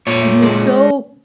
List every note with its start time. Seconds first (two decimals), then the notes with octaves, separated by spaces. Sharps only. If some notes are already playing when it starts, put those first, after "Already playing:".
0.07 A#2 C#5
0.42 G#3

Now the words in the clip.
het moet zo,